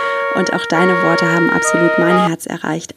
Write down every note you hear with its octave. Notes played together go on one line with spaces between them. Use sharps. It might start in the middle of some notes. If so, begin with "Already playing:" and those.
Already playing: A#4 C#5
A#4 C#5
D#5
G#4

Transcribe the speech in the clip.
Und auch deine Worte haben absolut mein Herz erreicht.